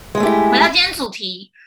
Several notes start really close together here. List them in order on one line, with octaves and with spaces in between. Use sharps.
G#3 G#4 A3 G4 E4